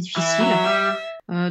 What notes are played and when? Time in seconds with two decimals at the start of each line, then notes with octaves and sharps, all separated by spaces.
0.16 E3 E5
0.40 F#3
0.64 G3